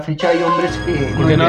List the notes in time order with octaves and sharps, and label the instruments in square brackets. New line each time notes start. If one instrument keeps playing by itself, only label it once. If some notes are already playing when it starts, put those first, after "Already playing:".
[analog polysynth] C5 C#5 F#5
[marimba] C6
[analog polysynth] B1 G#2 G#6